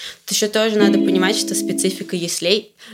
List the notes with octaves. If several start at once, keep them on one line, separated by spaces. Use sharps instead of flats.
G#3 B3 C#4 E4